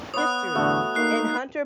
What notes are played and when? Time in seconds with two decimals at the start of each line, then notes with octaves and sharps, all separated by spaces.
0.14 B3 C#5 D#6 F#6
0.55 E2 A2 D3 A3 F#4
0.95 A#3 D#4 F#6 C7